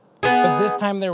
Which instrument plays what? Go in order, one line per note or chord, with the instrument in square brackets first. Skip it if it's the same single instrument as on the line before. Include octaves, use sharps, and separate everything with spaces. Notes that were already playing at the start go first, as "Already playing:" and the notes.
[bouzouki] B3 D#4 G#4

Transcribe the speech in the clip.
but this time there